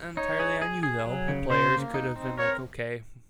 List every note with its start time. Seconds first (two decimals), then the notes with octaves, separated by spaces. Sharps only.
0.17 D#4 C#5
0.39 G#4
0.62 G#4
0.83 G#4
1.06 F#3
1.28 C#3
1.49 C#3 C5
1.72 A#3
1.94 D#4
2.16 C4
2.38 A#4 C#5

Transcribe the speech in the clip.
entirely on you, though. The players could have been like, okay,